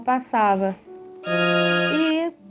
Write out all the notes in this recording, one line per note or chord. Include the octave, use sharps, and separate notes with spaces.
F3 D#5 F6 G#6